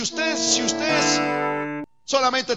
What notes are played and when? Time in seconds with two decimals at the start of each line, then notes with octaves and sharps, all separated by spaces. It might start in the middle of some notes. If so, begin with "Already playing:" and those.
0.11 A#3 E4
0.45 A2 D3
0.89 D3 G3 B3 A4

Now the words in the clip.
usted, si usted solamente